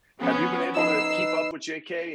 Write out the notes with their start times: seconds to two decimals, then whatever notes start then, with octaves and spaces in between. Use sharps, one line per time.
0.19 F3 B3 C#4
0.77 D#4 B4 F#5 E6 C7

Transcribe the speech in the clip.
Have you been able to keep up with J.K.